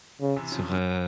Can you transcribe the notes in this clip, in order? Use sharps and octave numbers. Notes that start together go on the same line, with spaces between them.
C#3
C3 E3
C#3 F3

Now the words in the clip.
sur